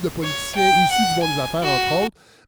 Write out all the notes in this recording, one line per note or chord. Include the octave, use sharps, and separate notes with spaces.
C#5
G5
F#5
G#5
F#4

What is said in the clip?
de politicien issu du monde des affaires, entre autres,